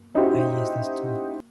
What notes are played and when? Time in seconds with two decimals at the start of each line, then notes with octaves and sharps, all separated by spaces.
0.15 C#4 D#4 E4 F#4 G4 C5